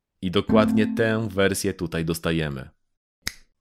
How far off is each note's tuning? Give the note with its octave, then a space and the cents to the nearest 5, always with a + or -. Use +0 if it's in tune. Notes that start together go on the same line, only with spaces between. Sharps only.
A3 +0 C4 -15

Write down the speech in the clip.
I dokładnie tę wersję tutaj dostajemy.